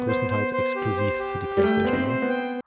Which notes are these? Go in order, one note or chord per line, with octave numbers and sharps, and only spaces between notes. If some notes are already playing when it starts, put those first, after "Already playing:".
Already playing: B3
C5
C5
C5
G4
C5
G4
G4
G3
A3 G5
B3 C5
C4
C5
B3
G5